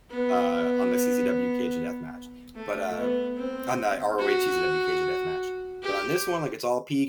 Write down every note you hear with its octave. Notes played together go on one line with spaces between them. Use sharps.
B3
A3
B3
C4
F#4
G4